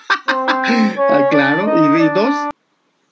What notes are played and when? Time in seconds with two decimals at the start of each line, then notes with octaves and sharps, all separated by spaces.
0.28 C4 C5
0.97 C#4 C#5
1.30 D4 D5
1.64 D#4 D#5
1.98 D4 D5